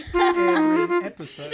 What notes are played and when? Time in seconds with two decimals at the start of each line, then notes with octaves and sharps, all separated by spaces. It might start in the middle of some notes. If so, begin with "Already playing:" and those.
0.14 F4
0.35 F4
0.55 D#4
0.76 F4
0.88 F4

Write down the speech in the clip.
airing episode.